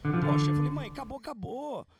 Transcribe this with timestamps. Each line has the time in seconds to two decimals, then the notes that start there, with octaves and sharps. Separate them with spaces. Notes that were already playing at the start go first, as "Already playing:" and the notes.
0.05 D3
0.14 F3
0.22 D3